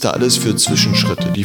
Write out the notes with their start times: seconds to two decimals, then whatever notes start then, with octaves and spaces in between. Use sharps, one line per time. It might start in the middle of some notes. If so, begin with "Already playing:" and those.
0.16 C3 F3 A#3
0.67 A#2 F3 G#3 F5
0.93 C5
1.06 C5
1.18 F3 D5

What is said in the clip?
da alles für Zwischenschritte, die